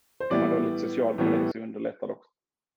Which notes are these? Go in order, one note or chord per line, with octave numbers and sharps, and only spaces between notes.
C5
A2 E3 G3 B3 D5
A2 E3 G3 B3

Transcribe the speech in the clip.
är man då lite social på det så underlättar det också.